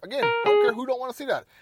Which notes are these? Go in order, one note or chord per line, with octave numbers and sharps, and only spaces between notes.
A#4
G#4